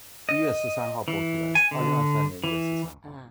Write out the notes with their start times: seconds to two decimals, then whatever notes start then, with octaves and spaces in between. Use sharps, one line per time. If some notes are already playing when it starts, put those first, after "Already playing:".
0.29 D#5
1.08 E3
1.55 G#5
1.71 D3
2.44 E3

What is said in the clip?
一月十三号播出来的，二零二三年一月十三号，啊。